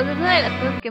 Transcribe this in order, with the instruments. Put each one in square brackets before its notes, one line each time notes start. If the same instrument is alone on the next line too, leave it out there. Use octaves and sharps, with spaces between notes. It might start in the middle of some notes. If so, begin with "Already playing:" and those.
Already playing: [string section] F#2 D3 F#3 B3
E4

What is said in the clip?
sea, es una de las cosas que